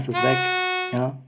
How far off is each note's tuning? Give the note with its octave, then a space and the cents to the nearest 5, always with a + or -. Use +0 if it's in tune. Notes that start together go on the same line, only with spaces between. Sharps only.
F#4 -15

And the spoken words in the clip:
ist es weg. Ja?